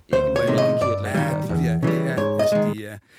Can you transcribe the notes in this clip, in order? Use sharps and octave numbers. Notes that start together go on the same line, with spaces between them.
D2 C5
C#5
C3 D#3 G#3
D#5
G2 D5
D#3 G3
E2
C#3 E3 G3
G#2 C#5
D#5
D#3 G#3